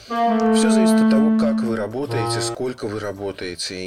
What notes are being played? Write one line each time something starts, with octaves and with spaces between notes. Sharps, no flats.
A#3
A3
A#2